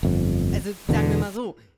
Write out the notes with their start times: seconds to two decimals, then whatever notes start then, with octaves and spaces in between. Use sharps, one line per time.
0.03 G1 F2
0.89 E2 B2 D3